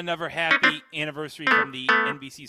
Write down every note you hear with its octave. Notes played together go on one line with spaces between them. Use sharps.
C#4 D#4
C4 D4
C4
A3 B3
A3 B3